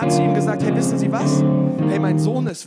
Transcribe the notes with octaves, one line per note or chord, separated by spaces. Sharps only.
D3 F#3 A#3 C#4 F4
C#3 F3 G#3 C4
D3 F#3 A3 C4
D#3 G3 A#3